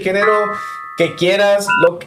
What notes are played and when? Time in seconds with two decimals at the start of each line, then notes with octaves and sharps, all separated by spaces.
0.22 C#6 D#6 E6 A6 B6
1.67 B5 F6 F#6 E7 F7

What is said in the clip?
género que quieras, lo,